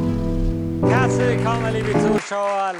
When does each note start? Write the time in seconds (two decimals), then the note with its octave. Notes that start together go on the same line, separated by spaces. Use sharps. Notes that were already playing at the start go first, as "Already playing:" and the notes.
Already playing: G2 E3 G#3 B3 E4
0.82 B2 F#3 B3 D4 G4
1.94 E3 A3 D4 F4 G#4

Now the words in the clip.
Herzlich willkommen, liebe Zuschauer.